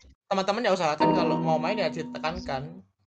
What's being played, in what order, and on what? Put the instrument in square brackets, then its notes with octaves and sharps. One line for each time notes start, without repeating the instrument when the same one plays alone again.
[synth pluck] E3 G3 D#4 [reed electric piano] B3 [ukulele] A#5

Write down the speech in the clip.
teman-teman ya usahakan kalau mau main ya ditekankan